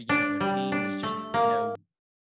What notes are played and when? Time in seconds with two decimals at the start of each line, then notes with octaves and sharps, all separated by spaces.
0.09 D4
0.40 G3
0.72 D4
1.03 A3
1.34 A#3